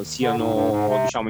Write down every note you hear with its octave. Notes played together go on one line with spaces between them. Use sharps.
D3
G#2
G2
G#2
C3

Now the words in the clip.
siano diciamo